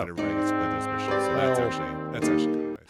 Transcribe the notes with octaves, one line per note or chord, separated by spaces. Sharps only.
G#2 C4 D#4 D5
G3 B4 D5
D#2
G3 A#3 D#4 A4